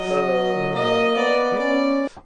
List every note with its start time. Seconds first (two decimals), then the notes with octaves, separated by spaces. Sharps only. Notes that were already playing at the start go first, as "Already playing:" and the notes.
Already playing: F#3 D#5
0.74 A#3 D#5
1.16 B3 D5
1.58 C#4 D5